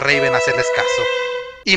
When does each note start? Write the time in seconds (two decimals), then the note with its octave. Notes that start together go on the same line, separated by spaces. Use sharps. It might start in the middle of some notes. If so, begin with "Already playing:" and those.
0.11 B4 E5
0.76 C5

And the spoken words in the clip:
Raven a hacerles caso. Y